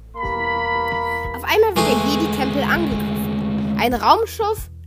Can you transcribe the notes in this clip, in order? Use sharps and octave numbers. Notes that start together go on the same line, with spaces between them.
A#3 B5
D2 E3 G#3 A3 G#4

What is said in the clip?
Auf einmal wird der Jedi-Tempel angegriffen. Ein Raumschiff,